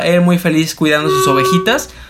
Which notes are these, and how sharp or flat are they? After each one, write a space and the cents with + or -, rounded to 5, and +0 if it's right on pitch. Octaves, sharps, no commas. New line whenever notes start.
F#4 +40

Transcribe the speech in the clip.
él muy feliz cuidando sus ovejitas.